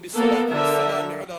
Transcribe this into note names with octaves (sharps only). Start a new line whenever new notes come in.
A#3 B3 A4
D3 A#4 E5